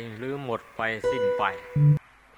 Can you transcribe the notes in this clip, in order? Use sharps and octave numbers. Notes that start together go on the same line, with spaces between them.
B4
D3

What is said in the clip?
หรือหมดไปสิ้นไป